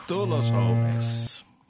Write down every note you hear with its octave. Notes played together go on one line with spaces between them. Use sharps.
A#2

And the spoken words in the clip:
Dolas Hope. Yes.